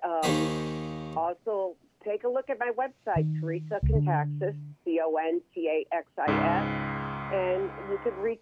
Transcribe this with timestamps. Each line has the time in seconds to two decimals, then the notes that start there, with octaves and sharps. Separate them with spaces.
0.23 D#2 D#3 C#4 C5 B5 D#6
3.16 D#3
3.83 C#2
3.95 D3
6.27 C#2 G#2 C#3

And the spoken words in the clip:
um, also take a look at my website, Teresa Contaxis, C O N T A X I S, and you could read